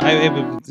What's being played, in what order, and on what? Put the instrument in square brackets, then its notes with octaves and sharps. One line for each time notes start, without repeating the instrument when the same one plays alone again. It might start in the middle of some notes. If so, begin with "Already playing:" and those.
[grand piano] E3 B3 D4 F#4 [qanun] C#4 E4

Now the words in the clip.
I it, was-